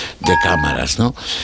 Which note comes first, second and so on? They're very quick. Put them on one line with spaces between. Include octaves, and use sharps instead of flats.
G#5 A#5 G#6